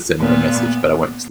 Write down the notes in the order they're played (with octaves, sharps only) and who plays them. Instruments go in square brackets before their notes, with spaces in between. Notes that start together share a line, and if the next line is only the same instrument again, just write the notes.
[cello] A#2 [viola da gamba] B3